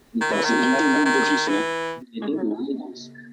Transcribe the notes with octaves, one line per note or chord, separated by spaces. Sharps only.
D#3
E3
D#3
D#3
E3